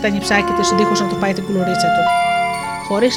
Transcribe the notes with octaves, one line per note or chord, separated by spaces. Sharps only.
F4
F5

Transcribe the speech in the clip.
τα νυψάκια της δίχως να του πάει την κουλουρίτσα του. Χωρίς